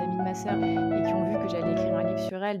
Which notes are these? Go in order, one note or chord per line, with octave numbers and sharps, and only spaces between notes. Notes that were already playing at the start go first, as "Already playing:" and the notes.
Already playing: A2 F#3 G#5
F#5
A2 E3 F#5
F#5
F#5
E5
A5
D5
A2 F#3 E5
C#5
D5
E5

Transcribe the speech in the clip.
amis de ma sœur et qui ont vu que j'allais écrire un livre sur elle.